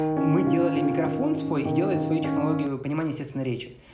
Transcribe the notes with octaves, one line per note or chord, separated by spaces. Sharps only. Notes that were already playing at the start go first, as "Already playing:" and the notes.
Already playing: D#3
C#4
F4
F4
D#3
C#4
D#3
D#3
C#4